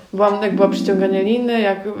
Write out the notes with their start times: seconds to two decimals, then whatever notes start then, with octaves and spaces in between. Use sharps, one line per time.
0.22 G5 B5
0.51 F#3 G#3 A#3 C4 C#4 E4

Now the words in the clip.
Byłam, jak była przyciąganie liny, jak